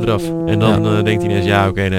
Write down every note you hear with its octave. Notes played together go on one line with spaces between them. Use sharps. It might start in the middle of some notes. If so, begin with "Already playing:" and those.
Already playing: F3
E3
F3